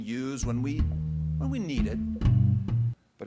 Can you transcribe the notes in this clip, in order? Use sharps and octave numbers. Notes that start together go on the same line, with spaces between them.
A#2
D#2
D#2 A3
G2 B2
A#2